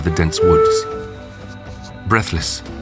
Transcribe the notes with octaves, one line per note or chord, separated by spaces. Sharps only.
G4
A4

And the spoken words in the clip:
the dense woods. Breathless